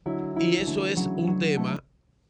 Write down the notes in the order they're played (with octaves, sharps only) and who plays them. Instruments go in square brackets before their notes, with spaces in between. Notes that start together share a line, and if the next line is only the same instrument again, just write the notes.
[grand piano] D3 F#3 [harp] E4
[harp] E4
[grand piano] E3
[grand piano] D3 [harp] A3
[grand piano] C#3 [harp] F#3
[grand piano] D3 [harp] F#3
[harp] A3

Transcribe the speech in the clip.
y eso es un tema